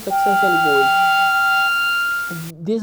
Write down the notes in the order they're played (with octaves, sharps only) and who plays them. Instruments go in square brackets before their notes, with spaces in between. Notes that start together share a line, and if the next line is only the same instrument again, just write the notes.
[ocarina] G5 [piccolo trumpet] F6